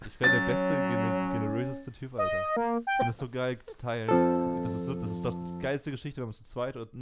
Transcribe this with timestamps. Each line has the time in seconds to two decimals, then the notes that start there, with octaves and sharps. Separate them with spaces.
0.24 F#3 C#4 A6
2.18 D#5
2.57 A#3
2.87 G5
4.08 F2 F3 A4